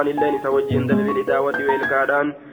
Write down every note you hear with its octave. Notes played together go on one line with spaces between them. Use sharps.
G#5
G#4
B2
G#3
C#6
B4
G6
A#5
G#6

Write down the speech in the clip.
أن اللين سوجين دب بالإداوة والكادان